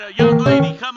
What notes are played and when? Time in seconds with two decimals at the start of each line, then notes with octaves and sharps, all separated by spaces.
0.19 D#3 A#3
0.32 D#3
0.46 C3 C#4
0.60 D#3